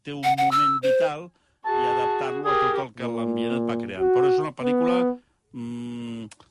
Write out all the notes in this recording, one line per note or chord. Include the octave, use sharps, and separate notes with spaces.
F#5
F#5
E6
C5
F#4 G#4 A5
G4 G#4 A#4
A#2
F#4
B3